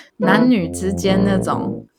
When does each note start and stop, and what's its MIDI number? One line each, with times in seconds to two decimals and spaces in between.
0.22 0.44 51
0.22 0.44 52
0.22 0.44 57
0.22 0.44 60
0.22 0.44 64
0.22 0.44 71
0.56 0.98 41
1.02 1.42 34
1.45 1.75 33
1.45 1.75 46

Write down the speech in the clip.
男女之间那种